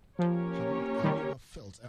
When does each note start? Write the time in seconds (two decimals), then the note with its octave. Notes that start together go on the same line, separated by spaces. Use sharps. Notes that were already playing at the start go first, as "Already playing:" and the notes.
0.18 F3 A#3 C#4 G4 A#4 C#5
1.04 D#3 G3